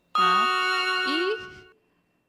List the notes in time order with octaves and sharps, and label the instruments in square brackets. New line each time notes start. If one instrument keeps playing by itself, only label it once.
[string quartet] F#4 F6 [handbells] D#6